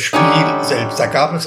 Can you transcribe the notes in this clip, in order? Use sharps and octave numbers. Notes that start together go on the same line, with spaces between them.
D3 G3 C#4 D#4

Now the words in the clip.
Spiel selbst. Da gab es